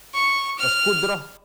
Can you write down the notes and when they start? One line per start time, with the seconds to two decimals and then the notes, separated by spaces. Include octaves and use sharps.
0.14 C#6
0.58 F6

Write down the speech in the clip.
atas kudrah